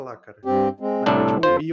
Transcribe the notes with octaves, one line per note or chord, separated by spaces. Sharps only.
G2 C4 G4
G#3 C4
C2 A2 D4 A4
F2 F4 C5